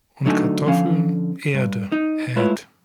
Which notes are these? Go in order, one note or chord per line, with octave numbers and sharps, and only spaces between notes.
D2 F#3 A3 D4 D#4 G#5
D3 F3 C#4 F5
G2
D#4
G#3 A3 E4 F4 B4 C#5